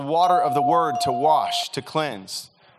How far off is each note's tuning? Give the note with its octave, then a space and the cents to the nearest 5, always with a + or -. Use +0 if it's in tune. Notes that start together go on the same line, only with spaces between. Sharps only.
F5 +45
F5 +5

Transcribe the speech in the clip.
water of the word to wash, to cleanse,